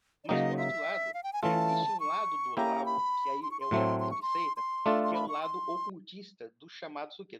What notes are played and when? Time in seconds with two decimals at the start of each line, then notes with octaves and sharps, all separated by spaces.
0.24 D5
0.28 C#3 F#3 A#3 D#4 D#5
0.57 E5
1.14 F5
1.23 G5
1.33 G#5
1.43 E3 A3 C#4 F4 A4 A5
2.00 C#6
2.57 A#3 C#4 E4 G4 A#5
2.85 B5
3.42 C6
3.51 C#6
3.60 C6
3.71 A2 F#3 A3 C4
4.00 C6
4.11 C#6
4.22 C6
4.57 C6
4.86 A3 D4 F4 A4
5.04 C6
5.14 B5
5.28 C#6
5.43 C6